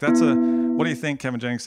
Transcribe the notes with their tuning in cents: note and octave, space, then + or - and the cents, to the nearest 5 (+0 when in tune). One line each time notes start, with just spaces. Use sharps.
B3 +0 E4 +0